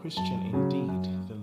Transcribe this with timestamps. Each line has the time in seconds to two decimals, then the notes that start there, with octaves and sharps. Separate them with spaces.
0.17 F#2 A5
0.53 C#3 F#3 C#4
0.89 F#2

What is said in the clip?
Christian indeed, then